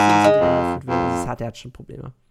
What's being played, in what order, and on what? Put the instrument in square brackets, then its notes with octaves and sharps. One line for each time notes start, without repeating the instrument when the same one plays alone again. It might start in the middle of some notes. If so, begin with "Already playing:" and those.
Already playing: [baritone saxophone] G#2
[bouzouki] A#3
G#3
[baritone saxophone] F2
F2